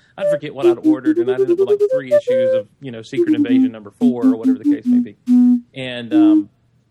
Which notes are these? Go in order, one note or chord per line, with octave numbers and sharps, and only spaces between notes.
D5
F4
D#4
D#4
F4
G4
G4
F4
G4
G#4
G#4
C5
D5
B4
C5
F4
D#4
D4
C4
B3
C4
C4
D4
B3
B3
D#4